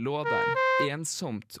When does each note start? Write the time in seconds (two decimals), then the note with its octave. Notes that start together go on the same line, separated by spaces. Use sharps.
0.25 A#4
0.55 C5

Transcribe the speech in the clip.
lå der, ensomt